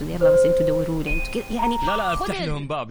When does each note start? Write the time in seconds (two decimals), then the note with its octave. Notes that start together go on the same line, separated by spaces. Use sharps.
0.21 C5
1.07 D#7
1.59 A#5
1.87 D6